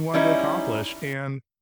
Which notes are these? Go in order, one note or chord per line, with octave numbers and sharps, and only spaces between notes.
G3 C#4 D#4 E4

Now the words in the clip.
wanted to accomplish. And